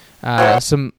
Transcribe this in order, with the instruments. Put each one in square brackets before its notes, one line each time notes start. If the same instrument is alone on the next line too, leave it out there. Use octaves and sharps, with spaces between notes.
[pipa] F#3 C4 F#4 C5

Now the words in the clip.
uh, some